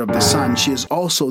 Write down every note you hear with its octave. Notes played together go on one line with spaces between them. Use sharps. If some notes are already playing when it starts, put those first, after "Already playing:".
A#2
G#2
F2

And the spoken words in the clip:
of the sun, she is also